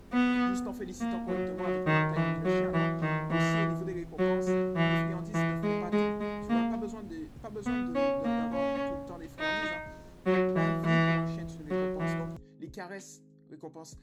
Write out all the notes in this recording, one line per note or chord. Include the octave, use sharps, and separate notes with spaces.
B3
A#3
F#3
F#3
D#3
E3
F#3
E3
D#3
E3
F#3
F#3
E3
E3
G#3
G#3
G#3
A#3
B3
C#4
A#3
C#4
D#4
F#3
E3
E3
F#3
E3